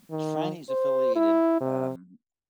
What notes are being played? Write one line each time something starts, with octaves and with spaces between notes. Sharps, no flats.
D#3
C5
E4
C3